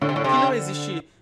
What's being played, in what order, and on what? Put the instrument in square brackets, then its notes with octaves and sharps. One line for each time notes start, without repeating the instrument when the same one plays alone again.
[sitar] A2 [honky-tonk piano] D3
[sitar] C3
A2
C3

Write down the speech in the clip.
Que não existe